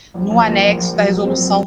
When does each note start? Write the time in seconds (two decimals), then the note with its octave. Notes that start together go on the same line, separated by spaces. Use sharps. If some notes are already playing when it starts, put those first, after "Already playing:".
0.14 A#1
0.31 A#1
0.46 A#2
0.62 A#1
0.77 A#1
0.93 F#3
1.09 A#1
1.25 C4
1.41 F#3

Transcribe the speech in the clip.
no anexo da resolução.